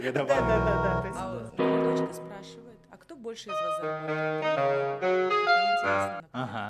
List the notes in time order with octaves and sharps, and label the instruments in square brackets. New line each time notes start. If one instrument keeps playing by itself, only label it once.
[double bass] B1 E3 [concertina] F#4 A#4
[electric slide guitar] E3 C4 F#4 A#4 B4 D#5
[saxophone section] D#5
D#3
D#3
D#4
C#3
F#3
G#4
F5
G2